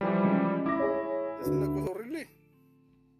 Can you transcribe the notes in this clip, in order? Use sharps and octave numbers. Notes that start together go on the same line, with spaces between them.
E3 F3 G3
C#3 G#3
E4 D6 A#6
G#4 C#5
D2 F#4 B4